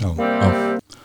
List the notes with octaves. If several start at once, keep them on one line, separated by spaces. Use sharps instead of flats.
C3 G3 A#3 C4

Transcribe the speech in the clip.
Já. Já.